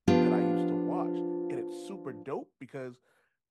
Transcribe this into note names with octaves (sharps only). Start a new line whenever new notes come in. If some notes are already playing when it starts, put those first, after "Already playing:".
F3 B3 D4 F4 G4